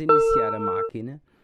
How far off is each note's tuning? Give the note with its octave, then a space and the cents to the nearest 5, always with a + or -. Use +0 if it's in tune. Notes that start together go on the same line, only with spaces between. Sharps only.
A#4 -45 E6 +25